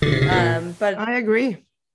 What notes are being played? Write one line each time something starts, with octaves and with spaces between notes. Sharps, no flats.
D3
C3
C#3
A#2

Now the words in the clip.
Um, but I agree.